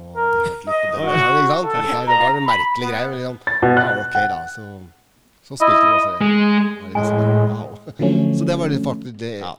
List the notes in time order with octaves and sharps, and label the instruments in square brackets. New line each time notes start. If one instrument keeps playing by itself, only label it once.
[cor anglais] A#4
[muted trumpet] D#5
F#4
A4
A#5
B5
B3
[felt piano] A6
B2
F#6
F#5
[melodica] E4 [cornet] D#5
[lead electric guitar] G#3
[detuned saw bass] A2 [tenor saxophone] G#3 [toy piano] G#5
[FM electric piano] D3 F3 F#3 A3 C#4